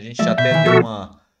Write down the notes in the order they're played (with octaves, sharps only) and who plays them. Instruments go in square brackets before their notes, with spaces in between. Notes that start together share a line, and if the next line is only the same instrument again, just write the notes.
[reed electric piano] F3 G#3 A3 [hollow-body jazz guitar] D5 E5
[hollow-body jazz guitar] B2 [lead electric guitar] E5 [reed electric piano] G6
[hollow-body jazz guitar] D#3 E3
[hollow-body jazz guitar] B2 F3 [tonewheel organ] F#4 A4